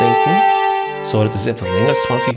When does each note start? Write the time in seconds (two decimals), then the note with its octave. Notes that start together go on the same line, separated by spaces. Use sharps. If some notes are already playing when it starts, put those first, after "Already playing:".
Already playing: G4 A4
0.85 D3 G3
1.64 A#4 C5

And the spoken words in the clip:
denken. Sorry, das ist etwas länger als 20